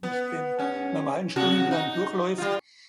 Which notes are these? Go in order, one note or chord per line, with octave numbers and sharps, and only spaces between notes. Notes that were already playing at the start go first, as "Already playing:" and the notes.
B3
G2 C#4
C3 F#4
D#4
G3 F4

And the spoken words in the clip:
nicht den normalen Stundenplan durchläuft.